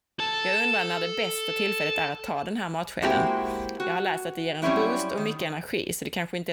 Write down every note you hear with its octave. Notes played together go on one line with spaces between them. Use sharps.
A4 A5
G#3 A#3 C4 E4 F#4 G4
F#4
F#3 G3 C4 C#4 E4 F#4
D#3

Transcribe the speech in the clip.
Jag undrar när det bästa tillfället är att ta den här matskeden jag har läst att det ger en boost och mycket energi, så det kanske inte